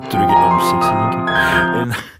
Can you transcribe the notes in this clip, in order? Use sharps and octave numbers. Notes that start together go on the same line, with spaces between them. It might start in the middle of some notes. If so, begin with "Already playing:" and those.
Already playing: C3
F3 G5
A#5
C3 G#5
C6
F3
C6
C3 D#6
F3
C3 G#6
G6
F6
F3 G6